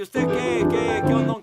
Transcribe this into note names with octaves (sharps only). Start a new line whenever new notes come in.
E3 B3 D4 A4
G4
F4
E3 B3 D4 G4
A4
G5
D3 F3 C4 E4 C5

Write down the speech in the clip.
usted qué, qué, qué, ondón,